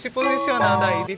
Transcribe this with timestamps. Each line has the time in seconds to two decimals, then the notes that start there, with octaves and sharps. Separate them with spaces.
0.22 E4 C#5 G#5 C#6
0.60 G#2 B2 G#3 D5 F#5 A#5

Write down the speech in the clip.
se posicionando aí de